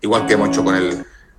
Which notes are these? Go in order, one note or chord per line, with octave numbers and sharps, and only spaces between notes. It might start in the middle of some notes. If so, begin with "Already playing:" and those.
E3 C#4 C#5 F#5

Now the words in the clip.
Igual que hemos hecho con el,